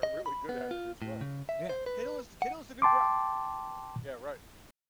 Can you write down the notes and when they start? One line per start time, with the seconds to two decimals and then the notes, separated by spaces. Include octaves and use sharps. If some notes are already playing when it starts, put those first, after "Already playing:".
0.03 D#5
0.26 B5
0.49 B3
0.71 F4
1.02 A2
1.21 C#3
1.49 E5
1.69 C5
1.86 B4
2.42 F#5
2.82 G5 A5 C6 D6